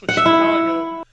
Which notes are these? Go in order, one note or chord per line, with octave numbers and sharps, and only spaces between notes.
F#5
E5
E4